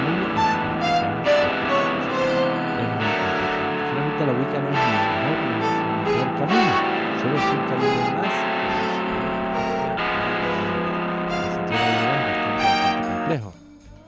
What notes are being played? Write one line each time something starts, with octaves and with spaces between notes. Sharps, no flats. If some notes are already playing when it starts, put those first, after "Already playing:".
Already playing: A2 E3 G#3 B3 D4
A5
F5
C3 E3 G#3 B3 D4 D5
C#5
C5
D3 F#3 A3 A#4
A2 E3 G3 C4 E4 A4
A4
G#4
A2 E3 G3 C4 F#4
G4
G#4
F#3 A3 C4
A4
A#4
F3 G#3 B3
B4
F5
F#3 A#3 D#4 F#5
G5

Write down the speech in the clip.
mundo y exigir que seamos respetados. Es muy importante. Finalmente la Wicca no es ni mejor ni, ni peor camino, solo es un camino más que nos llevan hacia la divinidad. Y el sentido de la divinidad es bastante, bastante complejo.